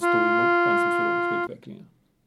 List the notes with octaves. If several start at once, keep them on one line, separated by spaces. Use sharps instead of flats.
F4